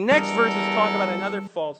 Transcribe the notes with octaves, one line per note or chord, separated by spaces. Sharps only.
E2 G3 D4 A4 A#4 D#5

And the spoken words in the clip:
next verses talk about another false